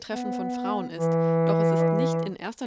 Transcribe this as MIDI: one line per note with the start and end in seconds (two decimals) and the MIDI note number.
0.09 0.88 59
0.96 2.23 52